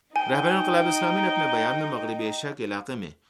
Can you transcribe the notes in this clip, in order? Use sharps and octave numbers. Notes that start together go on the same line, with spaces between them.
D#4 G5 G#5